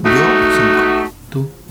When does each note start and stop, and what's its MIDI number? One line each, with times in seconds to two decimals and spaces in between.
0.04 1.03 57
0.04 1.03 63
0.04 1.03 66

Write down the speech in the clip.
Yo, cinco. ¿Tú?